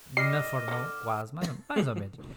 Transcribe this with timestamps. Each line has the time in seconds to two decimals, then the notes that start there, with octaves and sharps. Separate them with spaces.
0.17 G3 D#5 D6 F6 C7
0.68 D3 D#3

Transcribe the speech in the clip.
na Fórmula 1, quase, mais, ou- mais ou menos.